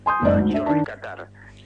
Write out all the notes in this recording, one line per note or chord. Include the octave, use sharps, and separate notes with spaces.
G#5 C6 D#6 G6
F#1 G#2 D5 D#5
D2 G#2
D4 E5
D#3 D4 A5